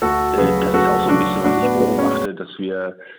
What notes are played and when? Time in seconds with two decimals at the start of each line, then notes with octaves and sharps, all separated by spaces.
0.02 D2 F#4 A4
0.38 C#3 F#3 G#4 B4
0.66 B4
0.74 D2 F#4 A4
1.09 C#3 F#3 D4 F#4
1.44 A2 D4 F#4
1.62 B3
1.80 G#3 B3
1.98 C#4